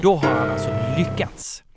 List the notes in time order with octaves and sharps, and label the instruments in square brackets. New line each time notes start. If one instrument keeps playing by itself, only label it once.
[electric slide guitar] G2 C3 A4 [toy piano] D#4 G4 C5 [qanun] A#4 [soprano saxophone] E5